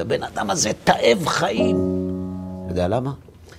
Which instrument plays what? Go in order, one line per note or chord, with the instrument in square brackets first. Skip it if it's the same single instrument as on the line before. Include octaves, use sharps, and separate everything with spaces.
[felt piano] F#2 D#5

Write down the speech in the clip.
הבן אדם הזה תאב חיים. אתה יודע למה?